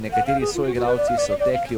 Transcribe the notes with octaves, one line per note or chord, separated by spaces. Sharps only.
F#5
F5
G#4
F4
F#4
F#4
B4
D5
F5
D5
D5
D5
F5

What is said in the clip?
Nekateri soigravci so tekli